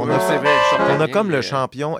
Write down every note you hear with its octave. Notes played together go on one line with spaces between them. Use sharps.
F#3 A3
C5 D5 A5 B5
F3 G#3 C#4